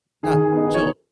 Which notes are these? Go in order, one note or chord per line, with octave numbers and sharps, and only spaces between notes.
D#3 G#4
B3 D#4
C#5